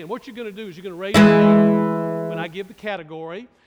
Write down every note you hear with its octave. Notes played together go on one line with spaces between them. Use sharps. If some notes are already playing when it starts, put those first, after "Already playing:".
E3 G#3 E4